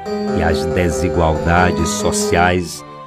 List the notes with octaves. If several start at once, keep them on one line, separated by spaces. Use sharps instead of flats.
G#3
C3
C3
C3
C3
C3
E3
G#3
D#4
G#3
G#3